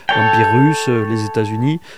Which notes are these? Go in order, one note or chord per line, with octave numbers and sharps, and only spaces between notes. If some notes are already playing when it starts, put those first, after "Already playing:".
A4 C#5 G5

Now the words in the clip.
l'Empire russe, les États-Unis,